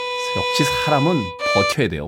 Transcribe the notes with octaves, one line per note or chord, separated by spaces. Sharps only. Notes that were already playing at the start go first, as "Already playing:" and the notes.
Already playing: B4
D5